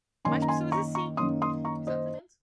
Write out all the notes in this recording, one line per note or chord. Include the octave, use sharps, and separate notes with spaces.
F#2 D#3 A#3 C#4 G#5 C6
A#5
G#5 C6
A#5 C#6
A#5 C#6
F#2 D#3 A#3 C#4 C6 D#6
C6 D#6
A#5 C#6
C5 D#5